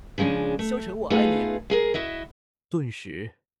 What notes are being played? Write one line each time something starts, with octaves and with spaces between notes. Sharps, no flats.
C#3 F3 G#3 C#4 D4
A3
A3 B3 D#4 F4 G#4 B4
G#3 G#4 A#4
E4 F#4 D#5 E5